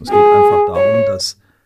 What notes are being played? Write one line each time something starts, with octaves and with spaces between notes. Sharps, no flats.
G#4
C#5